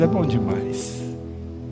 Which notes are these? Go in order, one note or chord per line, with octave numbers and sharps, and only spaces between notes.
A2 G4 B4
G3
G3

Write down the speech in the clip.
é bom demais.